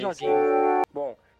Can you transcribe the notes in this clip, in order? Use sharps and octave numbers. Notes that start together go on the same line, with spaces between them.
D4 F#4 A4 C#5 G5